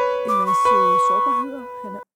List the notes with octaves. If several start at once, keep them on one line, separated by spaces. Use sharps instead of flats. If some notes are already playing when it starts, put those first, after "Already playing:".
Already playing: B4 C#5
D6
C#6
B4